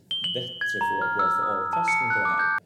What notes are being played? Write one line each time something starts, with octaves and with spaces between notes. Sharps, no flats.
G7
F#7
G#6
A#5
F6
E6
D#6
A5
C#7
F#6
D6
G6